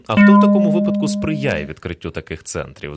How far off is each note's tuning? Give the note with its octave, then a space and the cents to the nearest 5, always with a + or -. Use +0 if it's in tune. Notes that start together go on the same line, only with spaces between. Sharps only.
G#3 -35